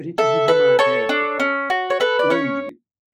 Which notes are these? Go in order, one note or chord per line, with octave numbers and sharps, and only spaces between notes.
A4 E5
A4 B4
A4 C#5
D4
C#4
F#4
C#5
A4 B4
D5
C#4 C#5